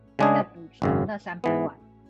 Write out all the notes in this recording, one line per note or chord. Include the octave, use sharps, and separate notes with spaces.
C#3 G#3 D4 G#4
G#1 F#2 C#3
G#2 E3 B3